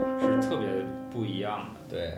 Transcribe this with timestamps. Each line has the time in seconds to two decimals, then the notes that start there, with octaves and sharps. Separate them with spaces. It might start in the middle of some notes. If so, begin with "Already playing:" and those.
Already playing: C4
0.22 C4
0.36 C4